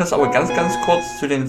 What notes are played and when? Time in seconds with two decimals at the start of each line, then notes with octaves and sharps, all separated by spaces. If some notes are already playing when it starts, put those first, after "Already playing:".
0.19 B2 F4 B4 F#5
0.50 B4 G#5